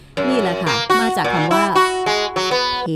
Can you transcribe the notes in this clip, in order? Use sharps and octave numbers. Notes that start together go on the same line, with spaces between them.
F#2
A#3
F#4
A#2
E4
F#4
G#3
F#3
B3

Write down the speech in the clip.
นี่แหละค่ะ มาจากคำว่าเพ